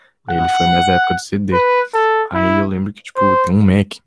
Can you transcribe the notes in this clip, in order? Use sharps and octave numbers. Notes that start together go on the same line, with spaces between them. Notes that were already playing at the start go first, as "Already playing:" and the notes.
F#5
B4
A4
E4
C5